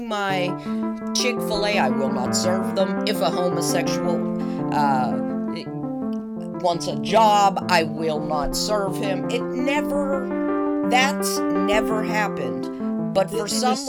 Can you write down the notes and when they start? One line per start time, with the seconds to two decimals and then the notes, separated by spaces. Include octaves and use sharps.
0.11 G4
0.30 D3
0.48 E4
0.66 A3
0.83 E4
1.01 A3
1.19 G4
1.37 F3
1.55 E4
1.73 A3
1.90 A#3
2.08 G3
2.26 A2
2.44 A2
2.62 A#3
2.80 G3
2.97 C4
3.15 F3
3.33 G4
3.52 D3
3.69 C4
3.86 F3
4.05 A3
4.22 F3
4.41 C4
4.59 D3
4.77 A3
4.94 F3
5.11 C4
5.30 A3
5.48 E4
5.66 D3
5.83 C4
6.02 A3
6.19 A3
6.36 F3
6.54 E4
6.73 D3
6.91 A3
7.09 F3
7.26 A#3
7.44 F3
7.62 A2
7.80 A2
7.97 A#3
8.16 F3
8.33 C4
8.52 F3
8.69 G4
8.87 D3
9.05 C4
9.23 F3
9.41 F4
9.59 D4
9.76 G3
9.95 G3
10.13 F4
10.31 D4
10.48 G4
10.66 D4
10.83 G3
11.01 G3
11.20 G4
11.37 D4
11.55 G4
11.73 C4
11.91 F3
12.08 F3
12.27 G4
12.44 C4
12.63 E4
12.80 A3
12.99 E3
13.17 E3
13.34 E4
13.51 A3